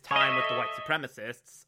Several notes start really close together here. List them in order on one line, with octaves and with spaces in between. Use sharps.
C#5 D#5 E5 A4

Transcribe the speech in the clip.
time with the white supremacists